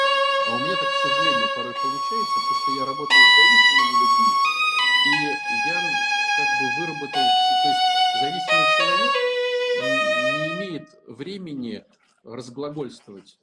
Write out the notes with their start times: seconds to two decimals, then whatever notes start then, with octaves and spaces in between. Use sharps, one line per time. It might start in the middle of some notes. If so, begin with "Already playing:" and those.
Already playing: C#5
0.43 C#5
1.77 C#6
3.11 B5
3.79 C#6
4.45 D#6
4.78 B5
5.13 G#5
5.45 G#5
7.14 F#5
8.48 D#5
8.81 C#5
9.15 B4
9.82 D#5